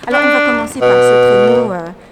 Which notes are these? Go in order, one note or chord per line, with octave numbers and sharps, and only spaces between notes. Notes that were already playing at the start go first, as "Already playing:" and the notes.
D4
B2